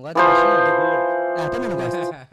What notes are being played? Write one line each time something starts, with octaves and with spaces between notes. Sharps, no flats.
E3 F3 C5